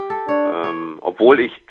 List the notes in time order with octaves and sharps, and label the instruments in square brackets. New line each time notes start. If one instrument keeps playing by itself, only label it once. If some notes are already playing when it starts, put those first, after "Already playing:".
Already playing: [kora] G4
A4
[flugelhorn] D4 [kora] C#5
[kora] C#5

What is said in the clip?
Ähm, obwohl ich